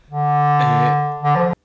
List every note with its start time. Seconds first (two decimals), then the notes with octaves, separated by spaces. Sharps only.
0.10 D3
1.23 D3
1.36 F3